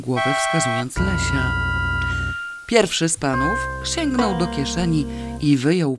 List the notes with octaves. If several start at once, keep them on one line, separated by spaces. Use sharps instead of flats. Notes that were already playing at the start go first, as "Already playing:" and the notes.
E5 G5 C#6
B1 F2 B5 F6
C2 C5
A#3 B3 F#4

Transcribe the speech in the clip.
głowy wskazując Lesia. Pierwszy z panów sięgnął do kieszeni i wyjął